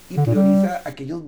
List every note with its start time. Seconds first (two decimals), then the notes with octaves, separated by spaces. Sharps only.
0.17 D3
0.26 A#2
0.35 G3